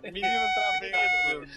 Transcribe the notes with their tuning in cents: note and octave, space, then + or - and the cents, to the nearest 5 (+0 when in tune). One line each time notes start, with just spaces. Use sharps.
F#5 +20
F#5 -30